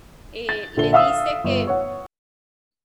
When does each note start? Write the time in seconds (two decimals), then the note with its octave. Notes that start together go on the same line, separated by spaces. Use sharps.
0.49 A6
0.77 A#1 D3 A4 G7
0.93 E5 F5 D#6 E6
1.44 G1
1.67 C#5 F#5